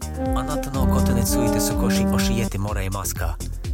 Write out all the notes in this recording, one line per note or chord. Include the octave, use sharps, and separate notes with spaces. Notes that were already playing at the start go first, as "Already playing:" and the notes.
C4
E2 G3
G#3 D4
G3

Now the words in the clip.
あなたのことについて少し教えてもらえますか